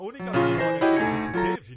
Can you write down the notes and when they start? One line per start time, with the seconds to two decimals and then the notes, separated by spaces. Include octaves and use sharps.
0.19 F#3
0.33 A#1 C#3 C#4 F4 C#6
0.58 E3 C5 G#5 A#6 C7
0.81 E4 F#4 G4 C#5 D#5 G5
0.96 D2 A3 D#4 G#5 G#6 C#7
1.34 F#3 F4 A4 A#5